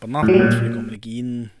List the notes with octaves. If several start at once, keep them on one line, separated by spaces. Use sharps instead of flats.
A2
F#3
G3
A#2